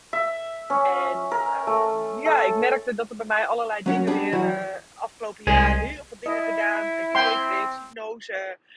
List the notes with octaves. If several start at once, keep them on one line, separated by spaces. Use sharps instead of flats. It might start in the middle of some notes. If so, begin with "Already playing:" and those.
E5
C#4
A#4
A3
A4
F#3 C#4 F#4
G3 B3 D4 G4 G#4
E3 F#3 E4 F#4
C2 G#3 G#5
E4 D#5
C4 G5 C6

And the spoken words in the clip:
En uh, ja, ik merkte dat er bij mij allerlei dingen weer uh, afgelopen jaar heel veel dingen gedaan. Creatrix, hypnose,